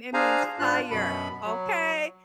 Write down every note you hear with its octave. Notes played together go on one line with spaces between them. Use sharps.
D4 G#4 C5 F5 G#5 A#5
G#2 D4 F4 F#6
F#2 B2 B5
F#3